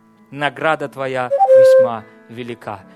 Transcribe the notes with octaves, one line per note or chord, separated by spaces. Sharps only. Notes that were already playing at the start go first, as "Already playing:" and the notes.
C#5
G5
C5